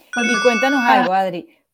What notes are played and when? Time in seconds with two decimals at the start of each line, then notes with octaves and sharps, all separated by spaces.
0.13 F#6
0.18 E7
0.24 C#7
0.29 F#6
0.34 D6